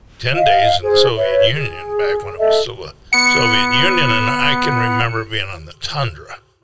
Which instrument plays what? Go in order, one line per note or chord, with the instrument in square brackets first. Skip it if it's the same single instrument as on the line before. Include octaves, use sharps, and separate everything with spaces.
[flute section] D#5 F5
G#4 C5
B4 C#5 E5
G#4
A4 D#5 E5
[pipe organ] B3 [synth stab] C#7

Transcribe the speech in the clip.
10 days in the Soviet Union back when it was still the Soviet Union. And I can remember being on the tundra